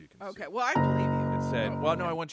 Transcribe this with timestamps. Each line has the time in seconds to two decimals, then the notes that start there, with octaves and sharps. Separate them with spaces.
0.75 F#1 A#5